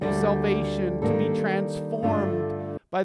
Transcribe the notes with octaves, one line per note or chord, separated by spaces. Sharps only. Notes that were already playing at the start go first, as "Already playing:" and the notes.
D2 D3 G3 A#3 D4
D#3 G3 A#3 D4 A4
G2 D3 A3 D4 F4